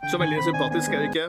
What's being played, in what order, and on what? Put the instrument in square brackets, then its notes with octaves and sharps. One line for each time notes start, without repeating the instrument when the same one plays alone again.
[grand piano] D3 [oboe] G5
[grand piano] D#3 [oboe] G#5
[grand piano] C4 [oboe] B5
[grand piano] D4 [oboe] G#5
[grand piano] B3 [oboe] G#5
[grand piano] G#3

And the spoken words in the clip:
Så veldig sympatisk er det ikke.